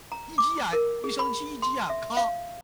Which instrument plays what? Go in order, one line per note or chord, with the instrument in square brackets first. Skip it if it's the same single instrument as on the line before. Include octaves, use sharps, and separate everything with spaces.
[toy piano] A#5
D6
A#4
G#4
B5
C6
E5
F5